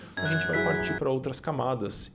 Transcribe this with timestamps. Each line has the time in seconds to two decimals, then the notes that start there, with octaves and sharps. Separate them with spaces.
0.17 F#2 G#6
0.25 F#6
0.33 G#6
0.53 F#3 E4 G#4 B6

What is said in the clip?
a gente vai partir para outras camadas.